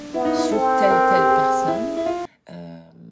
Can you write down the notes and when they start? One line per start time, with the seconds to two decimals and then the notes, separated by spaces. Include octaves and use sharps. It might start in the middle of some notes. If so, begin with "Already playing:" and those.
Already playing: D4
0.14 B3 E4
0.25 D#4
0.37 E4
0.52 C4 A4
0.91 A#4
1.17 G4
1.29 G#4
1.68 E4
1.97 E4
2.06 F4